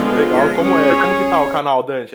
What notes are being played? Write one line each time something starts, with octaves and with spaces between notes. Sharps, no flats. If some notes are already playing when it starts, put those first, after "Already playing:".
Already playing: D3 F3 G#3 B3 F4
C#4 G#4 C#5